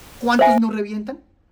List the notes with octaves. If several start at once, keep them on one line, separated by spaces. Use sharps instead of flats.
C5 E5 G#5